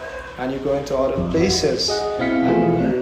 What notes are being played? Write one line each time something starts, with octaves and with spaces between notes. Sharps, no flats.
G1 F2
F#4
G#4 D#5 F#5
B2 C4 E4 F5 B6 C#7
E3 F3 A3 F4 G#4